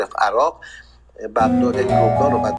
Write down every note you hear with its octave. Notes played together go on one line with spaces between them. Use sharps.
F2 A2 B3 C4
G#2 G4
A#1 A#2 G#3 E5 F#5
F2 A2 B3 G#5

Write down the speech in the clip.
رفت عراق بغداد یعنی لبنان و بعد